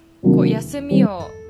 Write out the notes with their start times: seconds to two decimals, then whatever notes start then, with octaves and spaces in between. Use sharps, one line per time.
0.23 C3 D#3 F#3 A#3 D4
0.91 D#3 G3 C4